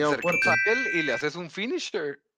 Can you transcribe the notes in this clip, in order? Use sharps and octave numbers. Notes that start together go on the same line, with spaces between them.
E7
D7
G6
B6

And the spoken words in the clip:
demasiado acercas fuertes. a él y le haces un finisher,